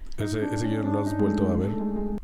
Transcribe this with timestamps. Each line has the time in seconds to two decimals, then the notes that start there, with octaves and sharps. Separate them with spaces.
0.21 D#4
0.42 D4
0.64 C#4
0.84 D4
1.06 D#4
1.19 G#3
1.26 A3
1.48 G#3
1.64 A3
1.80 G#3
1.96 G#3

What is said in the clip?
ese, ese guion lo has vuelto a ver?